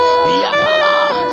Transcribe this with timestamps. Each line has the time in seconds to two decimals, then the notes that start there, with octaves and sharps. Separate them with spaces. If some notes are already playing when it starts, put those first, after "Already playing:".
Already playing: B4
0.52 D5
0.67 D#5
0.82 D5
1.12 B4